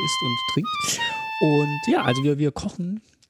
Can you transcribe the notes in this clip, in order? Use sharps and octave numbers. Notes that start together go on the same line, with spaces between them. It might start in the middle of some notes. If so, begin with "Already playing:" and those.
Already playing: C6
D#6
D6
A#5
A5
C6
D6
C6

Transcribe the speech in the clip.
isst und trinkt. Und ja, also wir, wir kochen